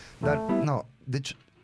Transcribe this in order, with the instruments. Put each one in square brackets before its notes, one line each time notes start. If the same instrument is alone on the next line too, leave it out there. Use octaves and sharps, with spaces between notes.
[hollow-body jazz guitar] E2 [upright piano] A3
[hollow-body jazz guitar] G3 B3 [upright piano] E4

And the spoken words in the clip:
dar, no, deci